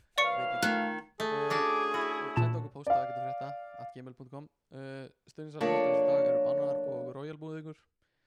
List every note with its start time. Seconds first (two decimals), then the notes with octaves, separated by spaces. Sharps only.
0.18 C2 E3 B4 C#5 D5 F5 C#6 C#7
0.62 D#3 A3 F4 F#6
1.20 A3 G#4
1.50 C#4 D4 F#4 D6
1.94 E4 F#4
2.36 A#2 A5 E7
2.87 D5 F5
5.60 F3 A3 A#3 D4 C#5 D5